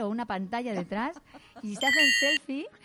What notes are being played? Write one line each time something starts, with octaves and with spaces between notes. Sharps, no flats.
G7
B6
A#6
F7